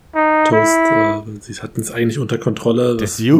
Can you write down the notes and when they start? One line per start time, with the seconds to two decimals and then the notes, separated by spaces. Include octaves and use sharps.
0.15 D#4
0.52 E4